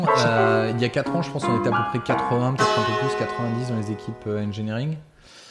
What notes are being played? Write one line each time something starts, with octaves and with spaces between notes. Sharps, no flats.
A4 A#4 C5 C#5 E5 B5
F4 G4 F#5
C#3
G2 F4
G#5 D6 F6 F#6
C2
G#3 B3 F#4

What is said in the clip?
Euh, il y a 4 ans, je pense, on était à peu près 80, peut-être un peu plus, 90 dans les équipes euh, engineering.